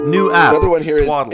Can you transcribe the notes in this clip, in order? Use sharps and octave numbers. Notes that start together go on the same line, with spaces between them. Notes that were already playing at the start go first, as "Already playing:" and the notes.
Already playing: D4 F4 A4
C6
A5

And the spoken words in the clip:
New app. Another one here is Twaddle.